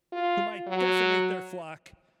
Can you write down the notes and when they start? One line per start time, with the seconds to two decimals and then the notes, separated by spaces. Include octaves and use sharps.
0.13 F4
0.67 F#3